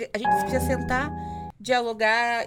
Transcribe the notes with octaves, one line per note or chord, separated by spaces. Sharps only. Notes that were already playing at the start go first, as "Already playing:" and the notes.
G3 G#5
E2